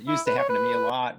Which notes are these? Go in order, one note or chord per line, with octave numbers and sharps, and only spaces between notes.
E4
B4
C#5
B4